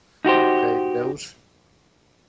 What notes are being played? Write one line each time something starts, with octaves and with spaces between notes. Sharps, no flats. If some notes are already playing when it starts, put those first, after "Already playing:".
D#4 F#4 G4 C5